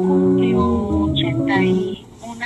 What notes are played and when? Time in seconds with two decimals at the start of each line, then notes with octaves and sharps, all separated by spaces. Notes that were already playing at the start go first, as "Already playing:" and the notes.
Already playing: F#3 F#4
0.09 C#4
0.25 B2
0.41 A#3
0.57 E2
0.74 G#3
0.90 E2 D#4
1.07 C#3
1.23 B2 E4
1.39 C#4
1.55 B2 F#3 F#4
1.72 G#3